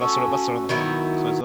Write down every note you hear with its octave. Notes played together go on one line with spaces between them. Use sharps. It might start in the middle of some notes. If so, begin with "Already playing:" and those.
Already playing: A3 C#4 F#4 A4
D#3 F#3 B3 E4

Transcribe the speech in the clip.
was soll, er- was soll er noch machen? So also